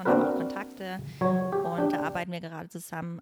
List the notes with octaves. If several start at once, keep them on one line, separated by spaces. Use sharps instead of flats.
A#3 C4 D4 F#4 A#4 B4
F#3 C#5
G4
D4 G4